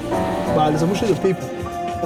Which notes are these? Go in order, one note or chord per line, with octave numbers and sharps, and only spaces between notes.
G#1 F#2 F#3 E4
B2 B3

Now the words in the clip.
مع اللي the people.